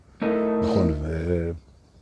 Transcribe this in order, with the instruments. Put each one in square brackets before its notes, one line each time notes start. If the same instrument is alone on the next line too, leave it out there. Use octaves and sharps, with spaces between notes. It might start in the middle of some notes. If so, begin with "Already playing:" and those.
[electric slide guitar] A3 D#4 E4 A4 A#4 D#5